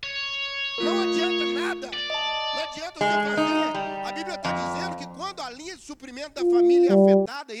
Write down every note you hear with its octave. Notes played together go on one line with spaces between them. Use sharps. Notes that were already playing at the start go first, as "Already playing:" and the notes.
C#5
A3 F4 A#4
D5
D#5 A5
G#3
D#4
G3
F2
F4
G3